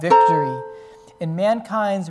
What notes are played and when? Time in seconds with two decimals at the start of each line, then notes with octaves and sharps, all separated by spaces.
0.10 A4 C5 A#5